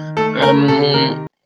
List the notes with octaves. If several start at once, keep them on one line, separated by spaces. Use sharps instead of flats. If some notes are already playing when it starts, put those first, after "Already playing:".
Already playing: D#3
A3 A4
A3 A#4
C3 A4
D#3 A#4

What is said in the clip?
Ähm,